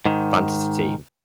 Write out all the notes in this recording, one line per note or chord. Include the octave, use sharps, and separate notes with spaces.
G#2 D#3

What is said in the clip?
fantasy team,